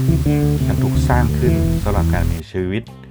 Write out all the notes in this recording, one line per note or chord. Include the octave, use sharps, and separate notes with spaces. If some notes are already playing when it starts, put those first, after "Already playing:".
Already playing: C3
D2 E3
D2 D3
D2
C3
C3
D2
D2
D2
E2 E3
E1
E1
E2
E1